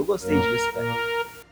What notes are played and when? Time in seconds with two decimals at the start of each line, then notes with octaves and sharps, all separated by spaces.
0.22 F#2 F#3 A#3 A#4
0.74 A#2 A#3 A#4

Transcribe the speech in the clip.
Eu gostei disso, velho.